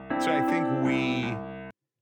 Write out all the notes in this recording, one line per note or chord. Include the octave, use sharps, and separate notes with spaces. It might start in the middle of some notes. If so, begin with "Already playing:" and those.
Already playing: C2
C4 D4 E4
D4
C2
C2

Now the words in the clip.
So I think we